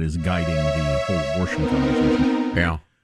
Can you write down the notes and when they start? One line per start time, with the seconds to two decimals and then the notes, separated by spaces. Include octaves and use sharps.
0.14 C#5 E5
1.42 B3 C4 D#4 A#4